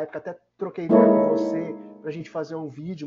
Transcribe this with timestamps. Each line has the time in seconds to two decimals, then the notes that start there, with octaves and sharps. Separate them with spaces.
0.89 G#3 A#3 D#4 E4 A4 C#5